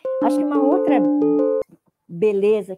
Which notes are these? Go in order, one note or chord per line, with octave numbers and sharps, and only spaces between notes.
C5
D4
D4
A4
C5
D4
D4
A4
C5